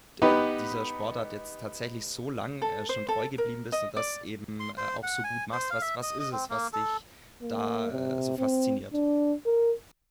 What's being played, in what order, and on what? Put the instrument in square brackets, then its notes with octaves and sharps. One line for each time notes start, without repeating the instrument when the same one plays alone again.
[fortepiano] B3 D#4 G4 B4
[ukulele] A4
C5
A4
A#4
D#5
D5
[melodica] C6
C5
F#5
G#5
C5
F5
E5
D#5
D#5
C4
A#3
A4
[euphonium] A#3
C3
C4
D4
A#4